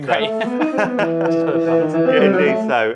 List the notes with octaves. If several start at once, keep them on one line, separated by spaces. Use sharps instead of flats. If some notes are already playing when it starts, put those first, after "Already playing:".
A3
B3
D#4
C4
B3
E3
E3
E3
E3
D#3
E3
C4
G3
F#3
A3